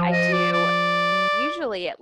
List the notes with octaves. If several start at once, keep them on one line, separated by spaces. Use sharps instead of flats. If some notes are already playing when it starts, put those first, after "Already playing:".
Already playing: F3
D#5
D5
D5
F#3